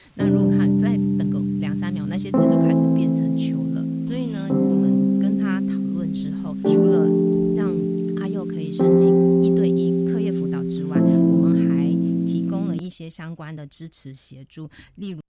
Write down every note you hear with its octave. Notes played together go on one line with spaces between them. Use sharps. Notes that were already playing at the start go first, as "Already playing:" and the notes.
F2 C3 G3 D4
E3 A3 C4
D3 G3 C4
D3 F3 A3 D4 G4
F3 C4 G4
A#2 F3 A3 C4 E4